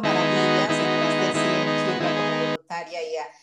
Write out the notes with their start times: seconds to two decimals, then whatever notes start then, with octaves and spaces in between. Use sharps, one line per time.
0.03 D#3 G#3 B3 D#4 E4
0.36 F#4
0.69 D#3 G#3 B3 D#4 E4
0.79 E4
0.85 F#4
1.02 E4
1.18 F#4
1.34 D#3 G#3 B3 D#4 E4
1.67 D#4
1.88 F#4
2.00 D#3 G#3 B3 D#4 E4
2.17 G#4
2.32 A#4